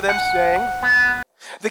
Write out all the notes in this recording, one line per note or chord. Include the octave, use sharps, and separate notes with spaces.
F#5
B3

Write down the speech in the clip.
them, saying, The